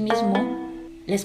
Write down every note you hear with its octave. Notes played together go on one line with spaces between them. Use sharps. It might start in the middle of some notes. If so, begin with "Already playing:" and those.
A#3
B3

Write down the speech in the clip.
mismo les